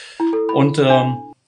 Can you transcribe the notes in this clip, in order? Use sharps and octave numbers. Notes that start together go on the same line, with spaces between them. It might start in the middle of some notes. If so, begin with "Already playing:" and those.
E4
A4
B5
D4